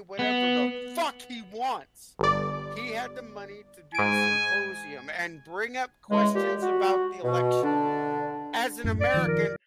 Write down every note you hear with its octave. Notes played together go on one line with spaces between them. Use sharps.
B3
G1 D5
G#2 G#5 D7
C#3 E3 G#3
A#2 G4
F#4
B2
D3 D4
F#2 A2 A3
D5
D#3 F3
A#4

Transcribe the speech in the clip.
whatever the fuck he wants. He had the money to do a symposium and bring up questions about the election. As an American,